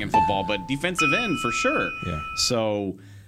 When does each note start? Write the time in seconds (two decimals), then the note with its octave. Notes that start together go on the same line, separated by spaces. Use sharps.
0.14 A5
0.99 E6 D#7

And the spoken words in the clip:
in football, but defensive end for sure. Yeah. So